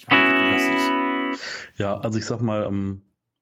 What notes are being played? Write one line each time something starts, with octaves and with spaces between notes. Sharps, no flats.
B3 C#4 E4 F#4